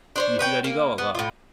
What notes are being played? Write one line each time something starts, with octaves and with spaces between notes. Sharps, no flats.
D4 C5 C#5
B4 C#5 G5
A#3
B3
A2 F4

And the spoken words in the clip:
で左側が